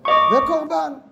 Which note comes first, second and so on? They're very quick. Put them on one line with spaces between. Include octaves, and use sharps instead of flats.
C#6 D#5 D6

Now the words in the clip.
וקורבן.